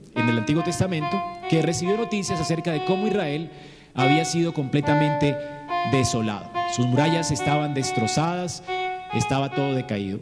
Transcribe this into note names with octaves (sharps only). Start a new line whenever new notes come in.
D#4
F4
F4
F#4
F4
F4
F#4
F#4
D4
F4
F4
D4
F#4
F#4
F#4
G#4
F#4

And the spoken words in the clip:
en el Antiguo Testamento que recibió noticias acerca de cómo Israel había sido completamente desolado. Sus murallas estaban destrozadas, estaba todo decaído.